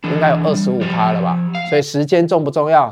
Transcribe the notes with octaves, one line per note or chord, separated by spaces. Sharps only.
E3 D4
G3
F3 G4
F5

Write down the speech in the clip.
应该有二十五趴了吧？所以时间重不重要？